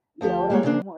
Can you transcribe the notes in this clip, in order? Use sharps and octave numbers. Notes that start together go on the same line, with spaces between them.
D2 F3 G4 A4
G3 G#3 A#3 G4 C#5
C#3 E3 A#3 D4 C5